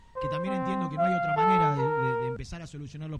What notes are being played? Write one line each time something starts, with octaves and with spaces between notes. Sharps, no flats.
C5
C4
F5
A4
A#4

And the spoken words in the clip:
Que también entiendo que no hay otra manera de, de- de empezar a solucionar los